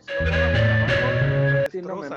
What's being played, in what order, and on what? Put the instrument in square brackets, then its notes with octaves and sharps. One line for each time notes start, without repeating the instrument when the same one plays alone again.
[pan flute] C#5
[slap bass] E2 [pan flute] B4
[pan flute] C#5
[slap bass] A2 [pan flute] D5
[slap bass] B2 [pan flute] C#5
[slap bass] C#3